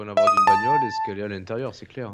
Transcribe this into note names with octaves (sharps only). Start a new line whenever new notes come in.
E5
D#6
D#6
A5